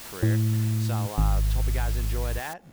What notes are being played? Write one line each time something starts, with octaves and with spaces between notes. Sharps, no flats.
A2
G#1